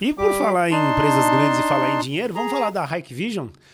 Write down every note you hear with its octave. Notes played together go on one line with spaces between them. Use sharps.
G3 G4 D6
D4 D#4 A5 C6
G#4 A#5